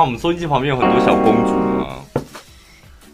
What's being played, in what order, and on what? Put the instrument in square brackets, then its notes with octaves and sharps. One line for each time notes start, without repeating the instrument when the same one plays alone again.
[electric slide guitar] G3 A#3 C4 D#4 F#4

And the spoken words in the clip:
我们收音机旁边有很多小公主吗？